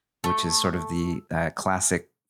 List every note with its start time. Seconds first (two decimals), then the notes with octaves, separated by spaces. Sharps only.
0.24 A3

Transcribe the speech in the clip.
which is sort of the uh, classic,